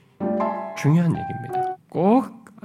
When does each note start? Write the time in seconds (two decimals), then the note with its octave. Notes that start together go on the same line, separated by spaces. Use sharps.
0.20 G3 A3 D4 F4
0.40 E5 G#5 A5 C6
1.15 G5
1.49 F#4 F#5